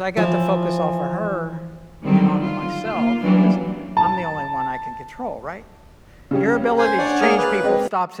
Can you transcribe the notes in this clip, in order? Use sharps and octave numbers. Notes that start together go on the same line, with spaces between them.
E3 F3
D3 D#3 F#3 G3 C4
F4
A#3 F4
E3 F#3 G3 A#3 C#4 D4
A5
C#3 G3 C#4
C5 G#5
D4 C#5 D5 F#5
A#3 G#4 F6
B4
G#3 C4 D#5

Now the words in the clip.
I got to focus off of her and onto myself, because I'm the only one I can control, right? Your ability to change people stops